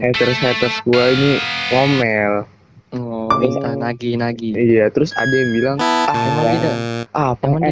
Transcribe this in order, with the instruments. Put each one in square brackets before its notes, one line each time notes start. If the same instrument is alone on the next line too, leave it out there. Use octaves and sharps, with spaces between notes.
[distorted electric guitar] A3 A4
B3 F5
[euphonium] C#3 [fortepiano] D6
[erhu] G#6
[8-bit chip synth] B3 E4 [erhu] A5
[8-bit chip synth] A#2